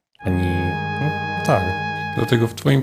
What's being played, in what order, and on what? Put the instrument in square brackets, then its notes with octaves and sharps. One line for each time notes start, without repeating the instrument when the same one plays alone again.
[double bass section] G2 D#3 G#3 [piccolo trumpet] G#5